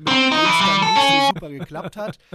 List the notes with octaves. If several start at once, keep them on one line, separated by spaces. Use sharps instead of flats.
C4
D#4
E3
G3
A4
C#4